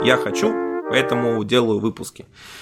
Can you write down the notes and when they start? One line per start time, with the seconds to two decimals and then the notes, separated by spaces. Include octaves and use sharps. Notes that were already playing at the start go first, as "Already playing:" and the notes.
Already playing: D#4 F#4 A4
0.26 C#4 F4 A4
0.80 D#4 G4 A#4 D5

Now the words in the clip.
Я хочу, поэтому делаю выпуски.